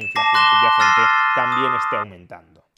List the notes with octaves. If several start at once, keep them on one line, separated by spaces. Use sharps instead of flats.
E7
A5 D6 A#6 C7
C6 F#6 A#6 E7 G7
E6 F6 A6 A#6 C7 D#7
D#6